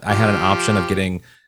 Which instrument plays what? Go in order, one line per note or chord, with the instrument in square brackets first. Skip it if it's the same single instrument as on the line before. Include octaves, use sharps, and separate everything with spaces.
[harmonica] F3 G4